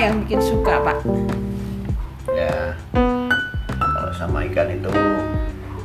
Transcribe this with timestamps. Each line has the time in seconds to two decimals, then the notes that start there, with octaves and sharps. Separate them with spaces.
0.34 C4 A4
0.64 A4 D5 B5 C6
1.05 A#2 G3
2.28 C5
2.95 B3
3.31 F#6
3.81 E6
4.94 D#4